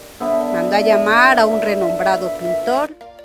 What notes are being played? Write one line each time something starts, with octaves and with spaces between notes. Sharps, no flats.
D3 B3 D4 E5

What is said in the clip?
Mandó a llamar a un renombrado pintor